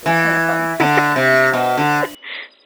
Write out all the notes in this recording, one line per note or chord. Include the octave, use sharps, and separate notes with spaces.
E3
D3
C3
B2
D3